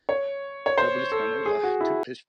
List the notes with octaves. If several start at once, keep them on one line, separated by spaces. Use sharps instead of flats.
C#5
C#5
C5
A4
G#4
F#4
E4